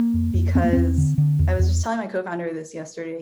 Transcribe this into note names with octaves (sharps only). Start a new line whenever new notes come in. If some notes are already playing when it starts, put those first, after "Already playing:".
Already playing: A#3
F2
F2
E2 C4
A#3
E2 C4
D3
D3
E2
E2